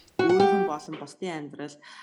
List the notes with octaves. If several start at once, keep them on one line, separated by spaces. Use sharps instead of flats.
F#4
F#5
G4